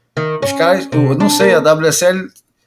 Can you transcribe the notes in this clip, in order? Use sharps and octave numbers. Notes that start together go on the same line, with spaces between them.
D#3
C#4
C3
D4
A#3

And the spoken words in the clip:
os caras, eu não sei, a WSL